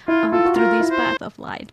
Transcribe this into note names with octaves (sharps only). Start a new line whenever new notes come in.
E4 F4
F4 A4
F#4
F4 A#4
E4
C5